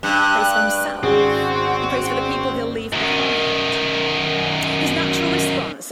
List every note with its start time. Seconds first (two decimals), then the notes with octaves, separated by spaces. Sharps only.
0.03 G2 F#6
1.03 G#1 C#3 C4 F#4 G#4 D5
2.93 F#2 D#3